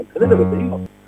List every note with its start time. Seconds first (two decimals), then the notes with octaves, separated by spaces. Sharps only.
0.20 F#2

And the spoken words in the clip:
¿entendés lo que te digo?